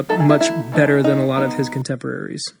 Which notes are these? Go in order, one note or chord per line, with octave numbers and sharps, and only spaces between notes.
F#3 A3 D#4 A4
G#4
E4
E4
E3 A3 D#4
D#4
F#3 B3 D#4